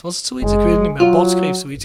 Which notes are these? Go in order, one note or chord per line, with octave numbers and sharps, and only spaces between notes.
F#1 G#3
F#3 F4